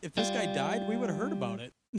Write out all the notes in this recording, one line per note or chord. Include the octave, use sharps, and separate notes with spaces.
G3 F4